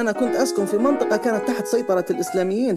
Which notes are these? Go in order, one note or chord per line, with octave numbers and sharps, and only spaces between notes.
D#4 F#4
F4 G#4
D4
D#4
D4 F4
D#4 F#4
A#4
F4 G#4
F#4 A#4
F#4 A#4
G#4 B4
G#4 B4
F#5
F5